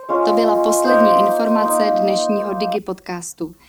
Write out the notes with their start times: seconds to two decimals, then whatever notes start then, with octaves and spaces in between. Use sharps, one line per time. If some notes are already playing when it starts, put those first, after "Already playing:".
Already playing: C5
0.09 G#3 C#4 F4
0.84 A#3 D#4 C5 C6
1.61 A#3 D#4
2.38 A#3 D#4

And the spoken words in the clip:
to byla poslední informace dnešního Digi podcastu.